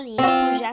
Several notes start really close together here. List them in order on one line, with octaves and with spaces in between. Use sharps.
C4 F#4 F4